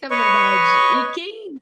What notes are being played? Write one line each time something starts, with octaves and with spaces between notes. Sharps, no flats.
B4 C#5 D#5 C#6